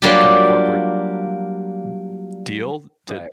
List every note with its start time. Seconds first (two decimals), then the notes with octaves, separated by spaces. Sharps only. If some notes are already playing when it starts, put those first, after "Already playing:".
0.02 F#3 G3 A#3 D4 F4 G4